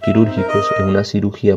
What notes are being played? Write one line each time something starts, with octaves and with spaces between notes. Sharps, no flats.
E5
D#4
C4
A#4
D#5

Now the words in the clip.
quirúrgicos en una cirugía,